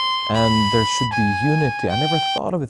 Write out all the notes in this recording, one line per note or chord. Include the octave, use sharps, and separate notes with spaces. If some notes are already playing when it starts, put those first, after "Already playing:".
Already playing: C6
B5
G#5
G5